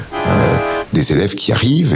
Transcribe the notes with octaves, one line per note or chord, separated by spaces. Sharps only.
G#3 D4 E4 F4 G#4 G5